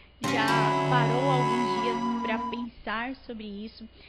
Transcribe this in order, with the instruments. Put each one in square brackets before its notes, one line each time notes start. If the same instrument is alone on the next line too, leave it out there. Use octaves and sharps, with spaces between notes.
[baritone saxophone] G2 [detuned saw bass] C#3 [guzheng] C4 C#4
[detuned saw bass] D3 [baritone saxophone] F#3 [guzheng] E4 [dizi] B5
[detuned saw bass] A#3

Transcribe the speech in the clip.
já parou alguns dias para pensar sobre isso.